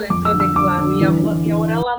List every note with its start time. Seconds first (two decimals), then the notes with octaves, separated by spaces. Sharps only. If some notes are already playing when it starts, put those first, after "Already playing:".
0.10 F2 D6
0.25 E6
0.33 D3
0.40 E6
0.55 D3 D6
0.78 D3
1.01 E3
1.24 E3
1.46 E3